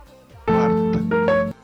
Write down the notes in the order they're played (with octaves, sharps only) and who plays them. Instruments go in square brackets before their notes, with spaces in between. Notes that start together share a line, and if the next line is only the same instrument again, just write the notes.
[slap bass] G2 F3 A3 [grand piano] A4
[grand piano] A#4
C#5